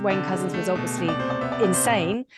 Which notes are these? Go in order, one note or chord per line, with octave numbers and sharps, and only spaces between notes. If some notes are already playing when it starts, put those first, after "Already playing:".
Already playing: C3
D3 D5
G#3
A3
B2
C3
D5
C3 C5
D5
B3 E5
D5
C3 D5
C5
A2